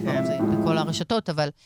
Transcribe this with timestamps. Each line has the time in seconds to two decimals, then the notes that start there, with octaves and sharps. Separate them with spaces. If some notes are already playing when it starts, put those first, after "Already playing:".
Already playing: A2 F3 G#3
0.15 E5
0.39 A2 F3 G#3